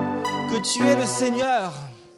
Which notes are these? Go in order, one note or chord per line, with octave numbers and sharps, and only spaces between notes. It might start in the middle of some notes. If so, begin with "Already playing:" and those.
Already playing: G2 D3 B3 A5
B5
B2 B3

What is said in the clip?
que tu es le Seigneur,